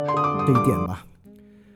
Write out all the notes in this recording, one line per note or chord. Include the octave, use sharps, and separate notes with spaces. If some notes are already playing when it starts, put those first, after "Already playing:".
Already playing: D3 D5
C6
D3 D#6
D6
G2
D#6
G2 D6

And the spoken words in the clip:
这一点吧。